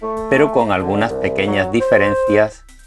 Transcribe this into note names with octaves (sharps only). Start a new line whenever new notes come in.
A3
D3
C2
F#3
C5